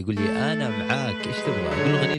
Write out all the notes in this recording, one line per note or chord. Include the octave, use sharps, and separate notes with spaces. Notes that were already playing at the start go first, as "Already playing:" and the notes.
A3 A4
B4
G#3
G#3
F#3
D3 C#5
G#3
F#3